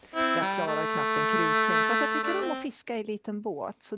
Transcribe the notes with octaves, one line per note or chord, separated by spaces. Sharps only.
C4 E4
G3
A3
A3 D4
C4